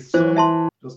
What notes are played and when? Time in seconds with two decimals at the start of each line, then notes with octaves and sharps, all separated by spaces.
0.14 E3 C5
0.36 E5 A5 C6